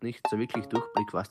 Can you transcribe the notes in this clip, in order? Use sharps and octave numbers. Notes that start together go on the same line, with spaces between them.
A5
C#3
A#4
A#5